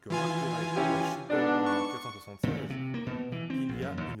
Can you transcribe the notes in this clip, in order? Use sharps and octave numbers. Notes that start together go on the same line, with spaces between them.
E3 F4 G#5
C#4 E4 G4
G#2 B3 D4 A4 D5
C#6
A#2
C#3
C3
A#3
B2
E3
C4
A#1
F#2
D#2